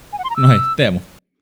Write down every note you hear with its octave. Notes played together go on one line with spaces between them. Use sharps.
G#5
F#5
C6
A#5
E6